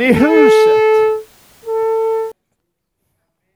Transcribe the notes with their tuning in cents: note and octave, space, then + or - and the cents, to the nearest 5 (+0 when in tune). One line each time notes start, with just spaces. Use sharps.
A4 -20
A4 +25